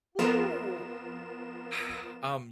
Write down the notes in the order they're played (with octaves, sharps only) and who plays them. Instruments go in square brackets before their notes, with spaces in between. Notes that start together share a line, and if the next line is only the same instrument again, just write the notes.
[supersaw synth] F2 B3 F4 A#4 E7